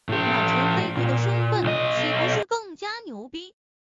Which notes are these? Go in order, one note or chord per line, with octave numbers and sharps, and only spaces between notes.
A2 G4
A#2
B1 D#5